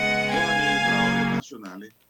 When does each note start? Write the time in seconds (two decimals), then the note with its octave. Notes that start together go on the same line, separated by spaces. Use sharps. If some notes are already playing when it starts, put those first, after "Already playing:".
Already playing: C#3 G#3 B3 D#5 F#5
0.30 F5 G#5
0.81 C#3 F#3 A#3